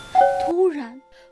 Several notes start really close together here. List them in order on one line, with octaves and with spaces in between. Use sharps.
F#5 G5 C#5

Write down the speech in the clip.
突然